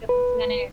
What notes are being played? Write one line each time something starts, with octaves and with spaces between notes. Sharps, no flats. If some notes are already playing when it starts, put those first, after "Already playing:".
B4